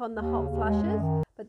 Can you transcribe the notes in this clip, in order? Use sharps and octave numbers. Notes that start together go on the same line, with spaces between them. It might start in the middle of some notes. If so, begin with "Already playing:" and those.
D#2
C#3
D#2
G#3
F#2
D#3